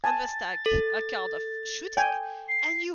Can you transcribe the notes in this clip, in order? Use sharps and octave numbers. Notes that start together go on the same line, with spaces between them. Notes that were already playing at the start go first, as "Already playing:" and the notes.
G#5 A5 A6
A4
G5 G#5
C7